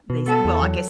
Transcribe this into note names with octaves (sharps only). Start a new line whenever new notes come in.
B2
B3 A4
E2
F#3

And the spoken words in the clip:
these well I guess